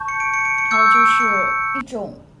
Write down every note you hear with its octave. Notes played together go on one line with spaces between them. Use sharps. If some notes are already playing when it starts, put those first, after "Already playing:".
Already playing: A5 C#6 G6
C#7
D7
C#7
D7
C#7
C#6 E6 G6 C#7
D7
C#7